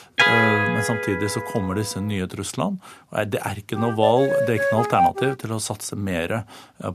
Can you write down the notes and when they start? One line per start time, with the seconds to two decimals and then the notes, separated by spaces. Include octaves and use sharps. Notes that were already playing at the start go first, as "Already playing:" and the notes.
0.20 G#4 B4 F5 G#5
3.70 G4
4.00 D5
4.16 C#5
4.55 C#5
4.75 G#4
4.94 G5
5.15 G4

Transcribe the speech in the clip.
Eh, men samtidig så kommer disse nye truslene. Det er ikke noe valg, det er ikke noe alternativ til å satse mer eh,